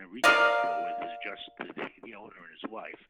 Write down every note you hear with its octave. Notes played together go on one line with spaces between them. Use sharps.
A#4 D5 D#5 F5